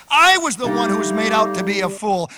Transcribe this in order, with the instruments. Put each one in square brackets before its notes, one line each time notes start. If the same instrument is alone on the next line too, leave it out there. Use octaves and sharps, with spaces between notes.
[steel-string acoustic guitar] G3 D4 [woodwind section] A3 A#3 D#4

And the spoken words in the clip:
I was the one who was made out to be a fool.